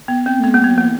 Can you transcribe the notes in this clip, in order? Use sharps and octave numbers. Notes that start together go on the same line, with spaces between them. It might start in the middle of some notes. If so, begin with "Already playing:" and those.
B3
C4
B3
A#3
B3
A#3